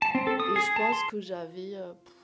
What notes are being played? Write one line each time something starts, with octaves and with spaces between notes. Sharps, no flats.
A5
C4
A4
D#6
G#4
A5
C6